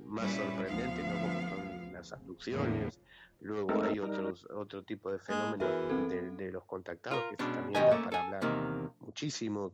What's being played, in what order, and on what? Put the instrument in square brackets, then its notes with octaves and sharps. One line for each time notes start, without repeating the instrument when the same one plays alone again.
[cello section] A#2 G3 C#4 E4 B4
D2 F3 B3 F5
E2 A2 D3 A#3
[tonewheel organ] G#3 A3 C4 D#4 A4 A#4
G3 D#4 A#4
[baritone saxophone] G#3 [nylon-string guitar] A#3
[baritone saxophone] E3 [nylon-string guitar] B3 G#4 A#4 [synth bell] F#4 E5
[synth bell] C4 A4
[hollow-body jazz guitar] F4 A#4
B2 G#3 C#4 D4
G#2 B2 D#3 G4 D#5 G#5
A3 A#3 C#4
A4 G#5
E2 C3 D#3 A#3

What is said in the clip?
más sorprendentes, ¿no? Como son las abducciones, luego hay otros, otro tipo de fenómenos de, de los contactados, que eso también da para hablar muchísimo,